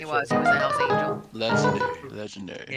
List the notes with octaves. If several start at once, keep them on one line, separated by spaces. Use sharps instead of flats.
D#3 G#3 B3 D#5
F5
D#5
D5
B4
D#3 G#3 D4 G#4
D3 G#3 D4 A#4
B4
B4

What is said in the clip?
he was. He was a Hell's Angel. Legendary, legendary.